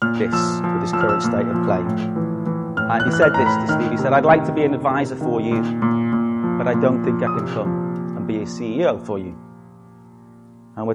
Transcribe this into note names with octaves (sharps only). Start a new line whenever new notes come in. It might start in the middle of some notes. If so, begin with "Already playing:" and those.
A#2 F6
F3 E6
F3
F3 E6
F6
E6
A#2
F3
A2
E3
E3
A2 F6
F#6
E3
F#6
F6
A2 A#5
B5
D#3 F6
C3
D#3
D#3
C3
D#3
A#2
A#2
A#2
F3
A#2
F3
D#6
C3 E6
F3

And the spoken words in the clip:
this with his current state of play. And he said this to Steve. He said, I'd like to be an advisor for you, but I don't think I can come and be a CEO for you. And we're